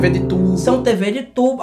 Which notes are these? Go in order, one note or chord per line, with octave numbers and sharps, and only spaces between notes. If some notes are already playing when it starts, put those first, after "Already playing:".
Already playing: D2 C3